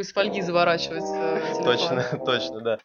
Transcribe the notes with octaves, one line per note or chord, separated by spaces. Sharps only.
F2 G#2 C#3 E3 A#3 B3
C#2
G2 G3 D#4 G4
C#3 G#3 B3 D#4 E4 A#4
B2
E2 C3